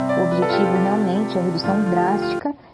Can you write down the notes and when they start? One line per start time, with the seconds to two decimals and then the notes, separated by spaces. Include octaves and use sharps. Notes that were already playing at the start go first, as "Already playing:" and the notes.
Already playing: C3 G3 C4 E5
0.09 D5
0.31 B4
0.42 A4
0.49 F4
0.53 G4
0.65 F4
0.75 G4
1.64 D3 F3 A3 F4
1.86 F4
1.98 G4
2.08 F4
2.22 F4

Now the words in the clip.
O objetivo realmente é a redução drástica